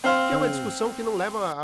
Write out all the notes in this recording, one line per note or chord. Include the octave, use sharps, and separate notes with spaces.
C4 C5 F5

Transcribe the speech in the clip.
Que é uma discussão que não leva a